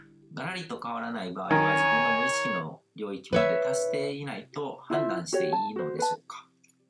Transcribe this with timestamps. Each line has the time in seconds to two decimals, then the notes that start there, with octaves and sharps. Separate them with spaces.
1.51 D#3 C#5 G#5
3.33 B4 C#5 E5
4.90 E4 F4 C5 E5
5.33 F#4 G4 C#5
5.53 A5
5.76 F#4 C5
5.99 B4 A5